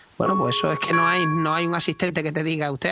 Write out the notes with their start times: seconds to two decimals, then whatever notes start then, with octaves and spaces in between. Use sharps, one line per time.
0.24 G#4 C#6
0.93 C#6 G#6 D7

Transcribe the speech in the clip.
Bueno, pues eso es que no hay, no hay un asistente que te diga, ¿usted